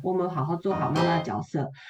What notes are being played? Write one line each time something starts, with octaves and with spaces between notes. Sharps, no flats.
E2 G2 D#3 D#5
F2 C4 G4 C5 D#5 G#5 A#5 B5